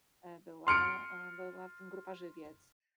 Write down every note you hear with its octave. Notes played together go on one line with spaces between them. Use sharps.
C6 F6 C#7 D7